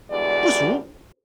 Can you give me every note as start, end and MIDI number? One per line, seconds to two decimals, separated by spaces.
0.11 0.76 40
0.11 0.76 50
0.11 0.76 55
0.11 0.76 56
0.11 0.76 66
0.11 0.76 74